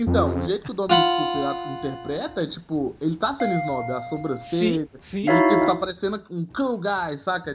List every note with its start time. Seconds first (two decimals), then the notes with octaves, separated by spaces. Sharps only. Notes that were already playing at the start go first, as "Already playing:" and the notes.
0.07 F2
0.90 F4 F#5 B5
3.40 F5
5.27 D#4 E4 F#4 C#5 E5 F5